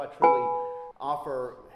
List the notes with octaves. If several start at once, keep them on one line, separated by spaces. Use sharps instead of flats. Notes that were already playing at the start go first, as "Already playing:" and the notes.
B4 G#5 B5